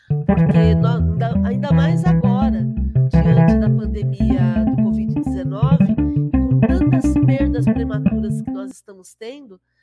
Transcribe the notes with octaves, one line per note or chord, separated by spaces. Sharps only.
D3
D2 G3
E3
D3 G3
E3
E2
C3
E2
C3
E3
E2 G3
C3
E2 E3
C3
C2 E3
C3 G3
C2 A3
C3
C2
C3
C2 E3
E3
C3
E3
C2 A3
C3
C2
C3
C2 A3
C4
C3 A3
C2 A3
C4
C3
A3
D2
D3
D4
D2 C4
D3
D2 D3
E3
D3 G3
A3
D2 D4
D3
C2 C4
C3
A3
C2 C4
D4
C3
C4
C2 D4
D4
C3
C4
C2 D4
C3
A3
D2 C4
D3
G3
D2 A3
D3
C4